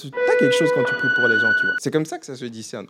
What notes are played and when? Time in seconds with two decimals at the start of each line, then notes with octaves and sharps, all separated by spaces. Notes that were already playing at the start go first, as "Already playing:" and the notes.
0.15 B4
0.88 F#6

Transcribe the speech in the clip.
as quelque chose quand tu pries pour les gens, tu vois. C'est comme ça que ça se discerne.